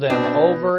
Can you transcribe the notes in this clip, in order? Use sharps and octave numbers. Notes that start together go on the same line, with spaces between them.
B2 C4 D4
B3